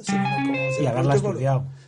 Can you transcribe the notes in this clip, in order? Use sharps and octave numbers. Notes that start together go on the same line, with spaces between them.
G3
G#5
C#4
C5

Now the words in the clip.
si no, no ¿cómo va a ser Y politicólogo?